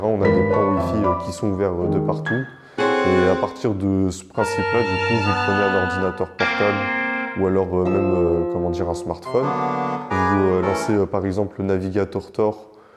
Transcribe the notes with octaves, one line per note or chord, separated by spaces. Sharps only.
G#1 G2 A#4 B4 B6
B4 C#5 A5 C#6
F2 E5
D5 B5 D6
D#3 G#3
G#6
C4 E4 F#4 G#4 A4 C#5 C6
G2 A#4 A5 F6
B3
A#3 C4
F3 E6
C3 C6
D3 F#3 A#3 B3 D4
G#4 B4 G#5 A#5 D6
G#3
E3 A3 C#4 A4 A#4